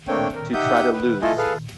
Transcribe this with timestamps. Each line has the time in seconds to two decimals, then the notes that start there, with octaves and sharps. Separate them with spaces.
0.08 A3 A#3 C4 D4 C#5 G5
0.36 A#4
0.53 D#4 G4 E5 F#5 D#6 G6
0.92 B4
1.22 A3 E4 F4 A4 D#5 G#5
1.38 G#4 A4 B4 F5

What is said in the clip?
to try to lose,